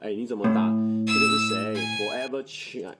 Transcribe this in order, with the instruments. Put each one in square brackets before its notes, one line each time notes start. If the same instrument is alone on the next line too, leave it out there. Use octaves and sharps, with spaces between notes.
[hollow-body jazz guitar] A2
[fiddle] E6
G#5